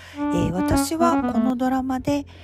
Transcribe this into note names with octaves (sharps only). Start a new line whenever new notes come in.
D4
D4
C#4
B3
C#4
B3
A3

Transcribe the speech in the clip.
えー、私はこのドラマで、